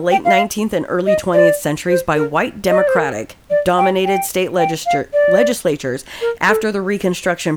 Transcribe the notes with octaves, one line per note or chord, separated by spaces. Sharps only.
G5
F5
D#5
D5
C5
A#4
D#5
D5
C5
A#4
D5
G5
G5
G5
F5
D5
A#4
A4